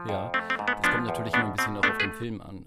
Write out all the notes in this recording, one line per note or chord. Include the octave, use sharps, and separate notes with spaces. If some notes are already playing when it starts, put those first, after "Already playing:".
Already playing: F3
F2
A3 C4
C4
G#2
B3
F3 B3 D4
E2
B2 B3 D4
B2 C4
A3 B3 D4
G#4 B4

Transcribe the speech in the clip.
Ja, das kommt natürlich immer ein bisschen auch auf den Film an.